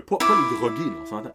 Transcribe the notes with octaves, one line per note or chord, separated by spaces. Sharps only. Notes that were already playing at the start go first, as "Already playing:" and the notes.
E4 D6